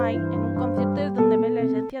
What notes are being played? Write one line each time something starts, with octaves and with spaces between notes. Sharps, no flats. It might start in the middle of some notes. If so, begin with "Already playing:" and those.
Already playing: G2 C5
E3
G2
G2
G3
G3
B2 A4
B2
C3